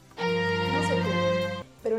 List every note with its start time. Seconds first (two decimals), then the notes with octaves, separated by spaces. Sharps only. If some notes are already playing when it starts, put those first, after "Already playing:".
0.18 G2 F3 A#4
1.06 C5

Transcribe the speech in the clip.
No sé tú, pero